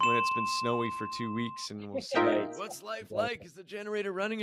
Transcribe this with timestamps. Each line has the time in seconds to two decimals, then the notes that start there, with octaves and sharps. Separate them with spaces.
0.01 C6 E7
2.15 D#4 F4 A#4 D#5 E5 G5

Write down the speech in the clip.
when it's been snowy for two weeks, and we'll say, right. "What's life exactly. like? Is the generator running